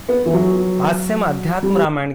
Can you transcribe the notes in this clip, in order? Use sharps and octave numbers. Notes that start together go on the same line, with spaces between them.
B3
E3
F#3
G3